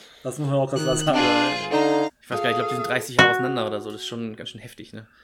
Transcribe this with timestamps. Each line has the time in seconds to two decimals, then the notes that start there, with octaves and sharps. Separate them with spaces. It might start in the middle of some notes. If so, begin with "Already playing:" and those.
0.76 D#3 F#6
1.13 D4 F4 G#4
1.72 D3 D#4 F5 A#5
2.32 F4 G#4 A4 F5 D#6
3.19 F#4